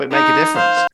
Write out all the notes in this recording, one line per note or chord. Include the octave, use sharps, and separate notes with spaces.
D#4
C5 F5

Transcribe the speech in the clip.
it make a difference.